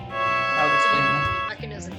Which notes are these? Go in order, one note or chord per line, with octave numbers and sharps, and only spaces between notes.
C#5 E5